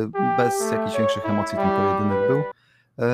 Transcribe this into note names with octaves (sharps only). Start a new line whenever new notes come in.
G4
A3
C#5
E4
G3
B4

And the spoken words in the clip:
bez jakichś większych emocji ten pojedynek był.